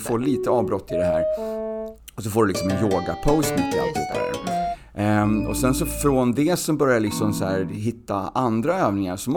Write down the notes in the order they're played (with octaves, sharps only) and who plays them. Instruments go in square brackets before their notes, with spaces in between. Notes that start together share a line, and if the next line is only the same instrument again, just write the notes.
[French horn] F#4
D#5
A3
[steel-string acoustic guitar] D5
C3
G4
C#4
D3
C#4
A#4
F#5
B4
C#4
F5
[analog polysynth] A1 D4 D#7
[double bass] E3 [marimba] A#3 C#4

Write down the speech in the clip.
får lite avbrott i det här. Och så får du liksom en yoga-pose mitt i alltihopa det. Mm. där. Ehm, och sen så från det så började jag liksom så hitta andra övningar som